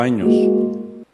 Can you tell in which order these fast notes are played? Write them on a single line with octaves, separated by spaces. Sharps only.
A#3 F#4 G#3